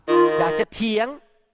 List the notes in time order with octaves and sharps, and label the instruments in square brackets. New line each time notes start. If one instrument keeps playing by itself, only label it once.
[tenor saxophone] D#3 [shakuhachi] F4